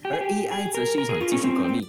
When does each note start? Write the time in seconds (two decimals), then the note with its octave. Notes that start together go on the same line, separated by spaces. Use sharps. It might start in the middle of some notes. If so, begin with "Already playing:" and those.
0.05 G4
0.13 G#4
0.21 G4
0.51 G#4
0.74 A#4
0.98 A#4
1.09 G#4
1.21 F4
1.32 C#4
1.44 C4
1.64 C4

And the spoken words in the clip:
而 AI 则是一场技术革命。